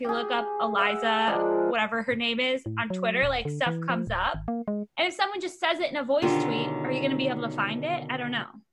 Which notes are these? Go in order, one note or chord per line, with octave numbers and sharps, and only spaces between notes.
G4 G#4
E5 F#5
F3 G#3 D4 A#4
A2
F#3
D#1
D3
E3
F3
D1
G#1
A#3
G#3
B2 D3 D#3 C#4 F4 G4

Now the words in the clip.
you look up Eliza, whatever her name is, on Twitter, like stuff comes up. And if someone just says it in a voice tweet, are you going to be able to find it? I don't know.